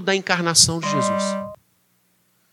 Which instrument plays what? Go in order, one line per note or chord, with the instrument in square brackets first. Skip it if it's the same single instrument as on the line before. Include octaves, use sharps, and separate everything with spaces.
[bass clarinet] G3 [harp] D#5 C6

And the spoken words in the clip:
da encarnação de Jesus.